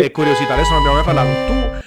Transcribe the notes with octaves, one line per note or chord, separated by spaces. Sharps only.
G#4 B4
G#1 B5
C#3 C4 D5
F#1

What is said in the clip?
e curiosità. Adesso non abbiamo mai parlato. Tu